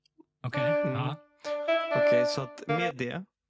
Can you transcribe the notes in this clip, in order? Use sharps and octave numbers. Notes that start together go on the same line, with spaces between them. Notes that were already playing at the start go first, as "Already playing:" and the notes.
D4
D4
E4
D4
A#3